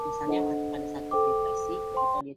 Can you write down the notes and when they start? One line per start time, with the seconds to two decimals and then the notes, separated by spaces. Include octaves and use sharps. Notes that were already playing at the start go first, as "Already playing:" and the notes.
Already playing: A#4 A5 D6
0.27 D4 A4 C5 D#5 F#5
1.11 A4 C5 G5 D6
1.94 C5 G5 C6